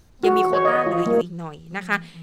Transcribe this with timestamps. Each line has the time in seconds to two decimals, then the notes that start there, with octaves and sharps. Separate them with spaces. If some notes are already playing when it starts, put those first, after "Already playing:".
0.23 F#4
0.53 C#5
0.65 D#5
0.86 F4
1.06 A#3